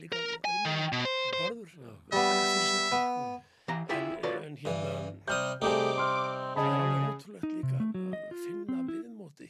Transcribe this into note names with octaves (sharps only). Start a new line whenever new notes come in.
A#4
G#5
D#3
B2
C5
C5
G3 B3 E5
B3
E3 G4 A#5
E4 F4 G4 G#4 E5 G5
F4 F#4 A4 B4 C#5 D5
G2 E3
C3 G3 D#6 F6 G6
C3 G3 A3 D#4 G4 G#4 D6
C4 C6 F6
C#3 G#4 D#5 A5 B5
D#4
C3
A3
F#3
D#5
F4
C4
E4